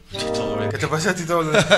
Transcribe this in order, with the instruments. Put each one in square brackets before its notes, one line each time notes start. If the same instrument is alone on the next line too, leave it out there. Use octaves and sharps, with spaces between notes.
[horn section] C3 G3 A#3 D#4